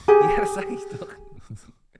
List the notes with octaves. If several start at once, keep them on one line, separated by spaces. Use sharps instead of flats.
G4 G#4